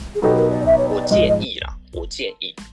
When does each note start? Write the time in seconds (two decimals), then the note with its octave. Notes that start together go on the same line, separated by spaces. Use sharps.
0.15 G#4
0.22 B2 F#3 B3 D#4 G4 A4
0.37 A#4
0.51 D5
0.66 E5
0.77 C#5
0.88 D5
1.10 G#2 F3 G#3 D#5
1.28 D#5